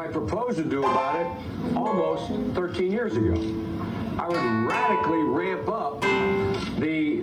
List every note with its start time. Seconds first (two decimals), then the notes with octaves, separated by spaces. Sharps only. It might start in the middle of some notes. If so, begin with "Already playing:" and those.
0.82 C5 G5 A5 C6
1.59 E3 A3 B3
1.85 A#4 B4 C#5 A5 C6 C#6
2.12 F5 A#5
2.30 G#3 B3 C4
3.10 A2
4.30 F3 F#4
4.70 A4 B4
6.02 G3 C4 D4 G#4 C5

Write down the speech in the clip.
I proposed to do about it almost 13 years ago. I would radically ramp up the